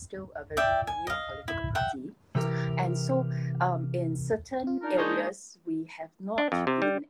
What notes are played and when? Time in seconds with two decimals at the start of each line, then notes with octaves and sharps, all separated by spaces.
0.57 D5 E5 G5
0.87 G#5
1.07 D#5 F5
1.48 E4
1.75 E5 F#5 G5
2.35 C3 E3 G4 A#4
4.67 F4
4.82 D4 D#4 A#4
4.98 G#3 A#3 G#4 C5 C#5 D#5 C#6
6.38 D4
6.52 F2
6.67 C3
6.82 G3